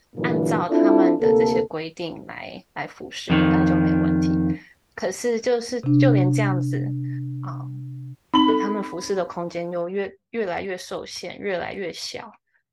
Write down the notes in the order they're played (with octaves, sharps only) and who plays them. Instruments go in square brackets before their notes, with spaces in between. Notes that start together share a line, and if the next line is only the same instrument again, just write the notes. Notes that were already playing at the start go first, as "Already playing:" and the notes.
[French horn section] G2 A#2 D3 E3 F#3 A#3
C4 D4 E4 F4 A4 D5
D2 C3 A#3 A4
[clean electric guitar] F2 D#3
[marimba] C3 D4
[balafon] C4 D#4 [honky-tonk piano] B5 F#7
[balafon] A4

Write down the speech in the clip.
按照他们的这些规定来来服侍，应该就没问题。可是就是就连这样子啊，就他们服侍的空间又越越来越受限，越来越小